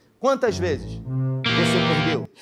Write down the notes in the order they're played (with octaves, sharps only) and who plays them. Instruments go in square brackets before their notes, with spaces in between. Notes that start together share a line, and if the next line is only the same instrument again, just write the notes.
[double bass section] F#2
A1
C3
[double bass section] A#2 E3 [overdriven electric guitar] A#3 G4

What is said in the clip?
Quantas vezes você perdeu?